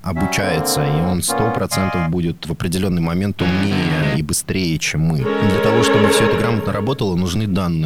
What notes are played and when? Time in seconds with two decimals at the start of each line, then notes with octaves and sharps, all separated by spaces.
0.16 F#3 G3 C#4 E5
0.41 D3 A#3 C4
1.28 A#2 A#3 B3 C#4 F4
1.72 D5 D#5 F5 G#5 C6
3.40 E3 C#4
3.71 D3 B3
4.02 C#2 G#3
5.21 G#3 C#4 A4 A#4 C#5